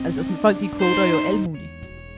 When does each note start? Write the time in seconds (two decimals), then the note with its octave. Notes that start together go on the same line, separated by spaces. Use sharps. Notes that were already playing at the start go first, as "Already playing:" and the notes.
Already playing: C4
0.29 D4
0.80 D#4 C5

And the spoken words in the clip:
Altså sådan, folk de quoter jo alt muligt.